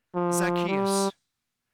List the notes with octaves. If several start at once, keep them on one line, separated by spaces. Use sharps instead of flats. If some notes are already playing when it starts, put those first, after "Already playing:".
F3
G3